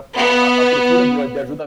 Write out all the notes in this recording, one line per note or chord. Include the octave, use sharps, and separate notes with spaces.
B3